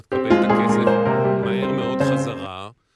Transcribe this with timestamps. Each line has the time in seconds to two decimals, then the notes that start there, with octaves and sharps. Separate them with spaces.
0.12 C4 G4
0.30 G#3 F4
0.50 A#2 G#4
0.69 G#3 A#4
0.87 A#3 C5
1.05 C3 A#4
1.25 G3
1.43 G3
1.62 C4
1.81 C4
2.00 C#3 C5